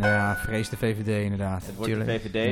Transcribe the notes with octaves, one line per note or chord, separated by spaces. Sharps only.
C5 F#5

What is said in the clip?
Ja, vrees de VVD inderdaad. Het wordt de. VVD.